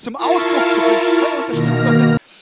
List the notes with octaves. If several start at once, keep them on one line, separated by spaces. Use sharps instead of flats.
E4 F4 A#4 F5 A5 C#6
B2 D#3 A#3 F6 A#6